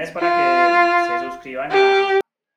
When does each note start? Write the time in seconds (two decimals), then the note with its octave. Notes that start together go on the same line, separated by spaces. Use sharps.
0.19 F4
1.71 G4